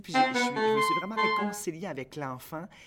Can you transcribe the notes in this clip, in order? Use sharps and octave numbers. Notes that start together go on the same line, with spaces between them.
C4
B3
A3
C6
A3 C6
G#3